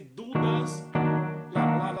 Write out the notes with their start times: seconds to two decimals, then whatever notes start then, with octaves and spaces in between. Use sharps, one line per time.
0.35 D#3 F#3 A#3 D4 F#4
0.95 D#3 F#3 A#3 D4 F#4
1.56 D#3 F#3 A#3 D4 F#4